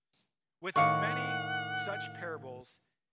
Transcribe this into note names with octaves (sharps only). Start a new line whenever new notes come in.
A2 D#3 F5 F#5 C#6 D6 C#7